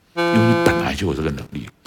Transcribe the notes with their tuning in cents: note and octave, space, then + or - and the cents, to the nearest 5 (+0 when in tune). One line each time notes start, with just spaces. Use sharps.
F3 -40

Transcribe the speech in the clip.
因为你本来就有这个能力，